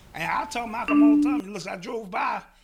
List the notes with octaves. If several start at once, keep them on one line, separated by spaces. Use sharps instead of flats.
A5
D4